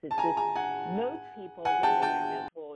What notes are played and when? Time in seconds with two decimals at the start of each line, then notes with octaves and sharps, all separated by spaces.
0.11 A5
0.18 G#5 A#5
0.37 G#5 A#5
0.55 F#5 G#5
1.65 F#5 G#5
1.83 G5 A5
2.02 G5 A5